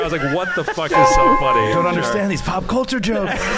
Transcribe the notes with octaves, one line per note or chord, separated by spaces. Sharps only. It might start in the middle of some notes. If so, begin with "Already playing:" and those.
C5 G#5 C6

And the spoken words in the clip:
I was like, what the fuck is so funny? Don't I'm understand sure. these pop culture jokes.